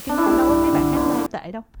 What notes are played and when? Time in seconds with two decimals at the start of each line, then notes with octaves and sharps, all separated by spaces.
0.09 D4
0.18 E4
0.26 A3 G4
0.49 G2
0.73 D3
0.95 G1